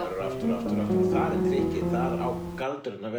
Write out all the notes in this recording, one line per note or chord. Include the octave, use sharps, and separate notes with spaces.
C3
A#3
G#2
F#3
E2
F#3
E2
F3